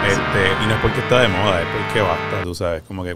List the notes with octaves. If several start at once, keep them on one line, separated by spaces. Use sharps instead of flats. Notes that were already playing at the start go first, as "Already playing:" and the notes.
Already playing: D2 C3 G3 A#3 D#4
F4
G2 D#3 A3 A4
A#4
A4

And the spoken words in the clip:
Este, y no es porque está de moda, es porque basta, tú sabes, como que